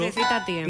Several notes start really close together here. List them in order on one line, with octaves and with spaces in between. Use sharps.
B5 A5 F#5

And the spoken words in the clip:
Necesita tiempo.